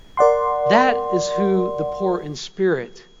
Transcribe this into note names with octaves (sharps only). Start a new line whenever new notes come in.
A#4 D5 F#5 C6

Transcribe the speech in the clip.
That is who the poor in spirit